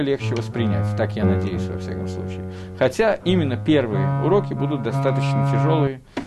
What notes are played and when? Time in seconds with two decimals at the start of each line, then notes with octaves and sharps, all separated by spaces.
0.19 A2
0.52 G#2
1.20 F#2
1.54 F#2
3.21 G#2
3.89 C#3
4.56 C#3
4.89 C#3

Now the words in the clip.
легче воспринять, так я надеюсь, во всяком случае. Хотя именно первые уроки будут достаточно тяжелые,